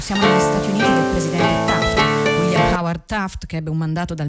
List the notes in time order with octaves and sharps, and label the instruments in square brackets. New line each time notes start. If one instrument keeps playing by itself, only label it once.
[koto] A#5
D3 F3 A3 D4 A5
A2 G3 C4 G5
A2 E3 A3
E5
E5
D3 A3 D4 E5
D5
A#2 F3 A3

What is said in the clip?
Siamo negli Stati Uniti del presidente Taft, William Howard Taft, che ebbe un mandato dal